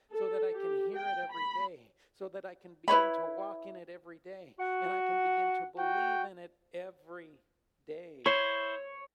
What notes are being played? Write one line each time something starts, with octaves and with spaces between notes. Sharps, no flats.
A4
G4
G5
B5
E4 B4 C#5 B5
F#4 F#5
F#4 G5
E4 C5 C#5